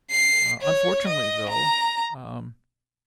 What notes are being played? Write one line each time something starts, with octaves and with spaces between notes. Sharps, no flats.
C7
C#5
D#5
A#5